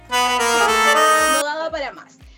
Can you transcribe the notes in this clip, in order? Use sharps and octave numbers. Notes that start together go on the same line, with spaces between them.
B3 B4
B4
A#3 A#4
G#4
A3 A4
D5
D#4 D#5